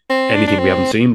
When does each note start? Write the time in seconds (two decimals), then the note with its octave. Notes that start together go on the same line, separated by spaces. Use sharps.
0.10 C4
0.34 D4
0.47 D4
0.59 C4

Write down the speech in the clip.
anything we haven't seen